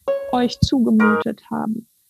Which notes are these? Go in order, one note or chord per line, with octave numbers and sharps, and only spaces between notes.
C#5
G#2 A#4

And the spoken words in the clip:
euch zugemutet haben